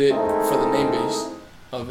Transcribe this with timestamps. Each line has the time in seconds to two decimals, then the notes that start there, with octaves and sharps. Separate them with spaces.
0.10 G#3 A3 C4 D#4 E4 A#4